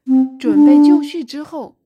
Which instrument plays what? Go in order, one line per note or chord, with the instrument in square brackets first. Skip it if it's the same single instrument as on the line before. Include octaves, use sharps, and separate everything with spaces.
[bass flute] C4
D#4
D4